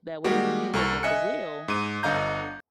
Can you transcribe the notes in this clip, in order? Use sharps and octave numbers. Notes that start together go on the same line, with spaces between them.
G3 G#3 A#3 F#4 G4
C2 A4 A#5 C#6
D#5 E5 G#5 F#6 C#7
G#2 D#7
G1 D3 D#5 F5 A#5 G6